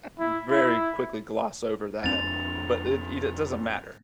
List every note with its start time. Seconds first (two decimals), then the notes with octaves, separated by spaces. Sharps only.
0.19 E4
0.51 E4
2.04 F2 C4 D4 A6 F7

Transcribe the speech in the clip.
very quickly gloss over that, but it, it doesn't matter.